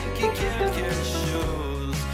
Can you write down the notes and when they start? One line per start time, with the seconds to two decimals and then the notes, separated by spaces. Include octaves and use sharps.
0.05 G2
0.22 A4
0.41 G4
0.60 B2 G4
0.67 F#4
0.75 E4
0.82 F#4
1.14 E4
1.34 E4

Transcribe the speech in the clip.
que quelque chose